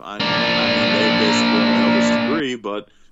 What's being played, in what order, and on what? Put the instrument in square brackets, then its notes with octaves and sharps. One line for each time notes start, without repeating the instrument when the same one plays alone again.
[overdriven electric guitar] A#3 D4